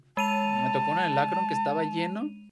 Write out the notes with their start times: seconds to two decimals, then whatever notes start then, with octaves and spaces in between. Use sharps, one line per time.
0.17 G#3 A5 D#7 F7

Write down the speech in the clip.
me tocó uno en el Akron que estaba lleno